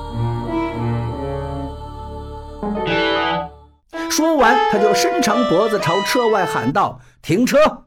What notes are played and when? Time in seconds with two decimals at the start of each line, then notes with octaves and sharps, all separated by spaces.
0.14 A#2
0.49 E4
0.79 A#2
1.15 C#3
2.63 F#3 G#3
2.75 F#4 A4 D#5
2.87 E3 E4 G4 A4 D5
3.16 D5 F#5 A5 D#6
3.93 E4
4.39 G#4 A4
4.76 F4 B4
5.28 D5 E5
5.77 D#5 B5
6.27 A4